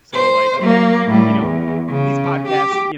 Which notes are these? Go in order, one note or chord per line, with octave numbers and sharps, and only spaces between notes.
C5
F#3 A#3
A2 G3
E2
C#3
G4